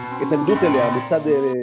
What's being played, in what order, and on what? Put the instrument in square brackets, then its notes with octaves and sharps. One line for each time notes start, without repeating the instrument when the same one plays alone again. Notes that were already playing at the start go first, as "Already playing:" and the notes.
Already playing: [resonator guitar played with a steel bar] B2
[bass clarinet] C4
C#4
D4
C#4
[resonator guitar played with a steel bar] G2
[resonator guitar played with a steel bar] G#2 [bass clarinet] C4
[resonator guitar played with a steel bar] A2
A#2
B2
A#2
[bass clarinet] A#3
B3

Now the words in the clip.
התנגדות אליה מצד, אה,